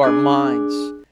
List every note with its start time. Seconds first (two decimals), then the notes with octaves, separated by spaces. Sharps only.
0.03 D4 G#4 D6 F#6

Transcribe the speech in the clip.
our minds